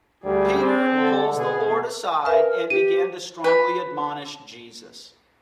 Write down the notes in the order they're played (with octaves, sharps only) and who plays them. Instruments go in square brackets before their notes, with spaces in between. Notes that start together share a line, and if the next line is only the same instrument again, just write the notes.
[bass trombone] D2 [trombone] G3 [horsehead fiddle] G#4 D5
[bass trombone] C4
[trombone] D3 [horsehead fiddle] A4
[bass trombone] B2 [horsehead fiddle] B3 G#4
[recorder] A#4 [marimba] B4 E5
[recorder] G4 [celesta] D#7
[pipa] B4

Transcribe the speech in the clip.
Peter pulls the Lord aside and began to strongly admonish Jesus.